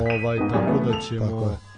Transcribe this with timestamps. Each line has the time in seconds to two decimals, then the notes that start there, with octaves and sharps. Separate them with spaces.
0.06 B6 D#7
0.38 G#2 B3 D#4
0.54 B1 G2 G#4 A#4 D5
0.65 C#3 E3 F#3 A3 B3
0.89 A4 F7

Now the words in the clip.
ovaj tako da ćemo Tako je.